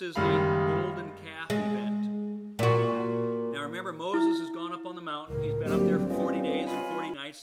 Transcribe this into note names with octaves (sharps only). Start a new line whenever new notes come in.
F#1 D#3 G3 G#3 F5 B5
G#3
A#2 F#4
E4
C#2 A2 A#4
D3 F#3 G3 A#3 C4 G4
C#4 F4 B4 D#5
F4 G#5 B5